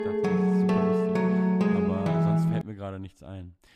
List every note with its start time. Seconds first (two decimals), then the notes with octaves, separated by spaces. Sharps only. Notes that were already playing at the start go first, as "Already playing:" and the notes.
Already playing: A3 G#4
0.24 F#3
0.69 A3
1.15 F#3
1.61 G#3
2.06 E3